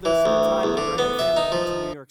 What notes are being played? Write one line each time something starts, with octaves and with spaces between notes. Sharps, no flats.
E3
D2
E2
D3
B3
E5
D#4
F3